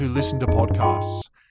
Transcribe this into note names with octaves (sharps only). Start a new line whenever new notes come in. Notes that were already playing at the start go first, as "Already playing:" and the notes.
Already playing: F2
D#4 G#4 D#5
F2 D#4 G#4 D#5
G2
G2
F4 G#4 D#5 G5 C6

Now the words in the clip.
who listen to podcasts